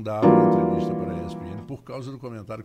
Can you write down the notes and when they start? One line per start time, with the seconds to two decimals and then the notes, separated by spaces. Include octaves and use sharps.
0.22 E3 F#3 G3 A#3 D4 F4